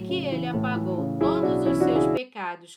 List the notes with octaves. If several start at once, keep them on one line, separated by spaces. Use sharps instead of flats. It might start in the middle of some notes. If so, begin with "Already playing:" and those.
Already playing: A2 F#3
C#3
E3
A2
E3
C#3
F#3 E4 G#4
B2 D4 F#4
E3 C#4 E4
D4 F#4
C#3
E4 G#4